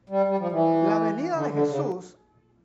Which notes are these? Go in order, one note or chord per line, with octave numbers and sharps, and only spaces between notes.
G3
G3
F3
E3
D3
D3
C#3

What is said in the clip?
La venida de Jesús